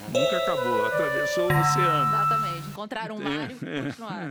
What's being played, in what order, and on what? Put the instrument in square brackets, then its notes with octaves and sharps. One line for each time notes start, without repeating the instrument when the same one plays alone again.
[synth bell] C5 C#5 [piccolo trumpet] E5
[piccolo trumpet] B4
D5
[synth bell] D3 A#6 [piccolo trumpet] E6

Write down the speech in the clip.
Uhum. Nunca acabou. Atravessou o oceano. Exatamente. Encontraram um mar e é, continuaram.